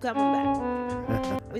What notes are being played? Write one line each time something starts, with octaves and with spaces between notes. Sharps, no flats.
C#4
B3
C4